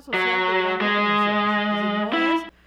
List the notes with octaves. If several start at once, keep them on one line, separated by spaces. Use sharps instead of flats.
F#3
G#3
E4